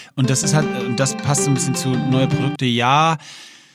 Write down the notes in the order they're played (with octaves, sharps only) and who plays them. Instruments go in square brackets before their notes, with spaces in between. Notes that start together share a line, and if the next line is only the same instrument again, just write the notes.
[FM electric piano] A3 [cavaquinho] C5
[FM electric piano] G3 [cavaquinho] G5
[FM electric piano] A3
[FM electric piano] G3 [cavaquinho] G4
[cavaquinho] G4
C5
[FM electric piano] A3
[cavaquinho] G5
[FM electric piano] G3 [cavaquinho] G4
[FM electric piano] F3
[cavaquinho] G4
[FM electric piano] F3
[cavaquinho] C5
[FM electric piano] F3
[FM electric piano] D3 [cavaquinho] G5
[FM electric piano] F3 [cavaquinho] G4
[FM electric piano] D4 [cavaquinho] G4